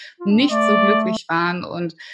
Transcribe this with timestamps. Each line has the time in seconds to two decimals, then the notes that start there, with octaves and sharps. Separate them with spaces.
0.20 F4
0.30 D4
0.40 C4
0.50 A3 D5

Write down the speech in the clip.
nicht so glücklich waren und